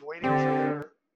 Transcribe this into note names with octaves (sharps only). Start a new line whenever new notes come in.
D3 C4 G4